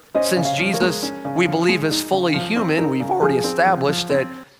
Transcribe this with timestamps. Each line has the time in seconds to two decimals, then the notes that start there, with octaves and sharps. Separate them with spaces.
0.14 C#4 C5 D#5
0.37 C#3
0.44 C#5 F5
0.59 F3
0.74 A#4 C#5
0.81 G#3
1.03 C#4
1.25 C#3
1.46 F3
1.69 G#3
1.91 D#4
2.12 C#3
2.34 F3
2.56 C4
2.78 D#4 A#4
3.00 C#3
3.22 F3 G#4
3.44 C4
3.66 F3
3.88 F3
4.10 C4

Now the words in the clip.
since Jesus we believe is fully human, we've already established that